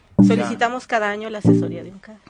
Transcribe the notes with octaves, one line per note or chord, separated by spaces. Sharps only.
A#2 G3 D4
A#2 F3 A#3 D4 G4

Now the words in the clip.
Solicitamos cada año la asesoría de un CADER.